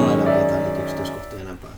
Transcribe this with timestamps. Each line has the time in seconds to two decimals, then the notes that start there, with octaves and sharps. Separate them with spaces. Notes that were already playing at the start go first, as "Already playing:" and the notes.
Already playing: F#2 D#3 G#3 C#5 D#5
0.26 D5 E5